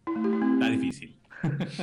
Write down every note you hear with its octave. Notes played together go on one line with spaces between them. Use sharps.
E4
A3
G4
E4
C4